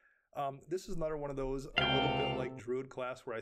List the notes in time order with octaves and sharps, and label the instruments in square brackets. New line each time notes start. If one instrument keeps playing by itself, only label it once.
[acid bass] C#2 [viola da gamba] C3 A4 [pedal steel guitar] F5 G5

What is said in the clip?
Um, this is another one of those a little bit like Druid class where I